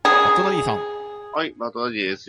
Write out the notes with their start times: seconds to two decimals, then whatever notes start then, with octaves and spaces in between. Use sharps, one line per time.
0.05 G#4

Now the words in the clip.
バットラリーさん、はい、バトラジです。